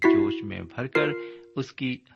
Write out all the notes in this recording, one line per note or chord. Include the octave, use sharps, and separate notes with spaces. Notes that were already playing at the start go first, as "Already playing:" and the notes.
E4 F#4 B6 C7
F4 A#4 C7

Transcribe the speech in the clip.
جوش میں بھر کر اس کی